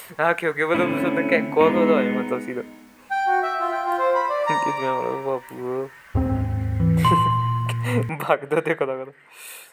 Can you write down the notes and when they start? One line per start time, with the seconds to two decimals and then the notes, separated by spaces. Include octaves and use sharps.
0.74 D3 A3 C4 C#4 E4
1.61 G#3 B3 D#4
3.11 G5
3.27 F#4
3.43 E5
3.60 F4
3.72 G5
3.86 F4
3.99 C5
4.15 B5
4.30 D5
4.47 A#5
4.66 D6
6.15 D#2 G#2 C4
6.80 E3
7.05 A#2 C6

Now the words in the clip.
हाँ क्यों क्यों मतलब उसने कैको को तो है मतलब सीधा इसमें मतलब बापू भाग दो देखो देखो